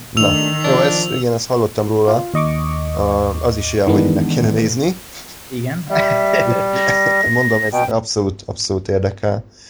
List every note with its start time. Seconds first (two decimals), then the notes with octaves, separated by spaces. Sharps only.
0.17 D#3 A3 D4 E6 F7
0.64 F3 D4
2.08 F4
2.34 D#2 D#5 C#6 D6
3.87 D#3 E3 G#3 B3 D4
5.90 G3 E5
6.75 A#6
7.72 B2 G5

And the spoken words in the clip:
Na, jó, ez, igen, ezt hallottam róla. Az is ilyen, hogy így meg kéne nézni. Igen. Mondom, ez abszolút, abszolút érdekel.